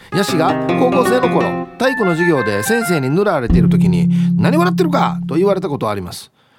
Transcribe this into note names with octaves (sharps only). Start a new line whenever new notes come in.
G#4
C3
D#3
F3
G3
F#4
F3
C4
A5
F5
A5
C5
C5
G5
F5
C#3 F3